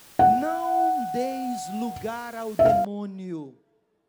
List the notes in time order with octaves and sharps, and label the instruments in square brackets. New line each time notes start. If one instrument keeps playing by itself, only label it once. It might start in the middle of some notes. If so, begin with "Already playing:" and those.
[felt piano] F#5
E5
F5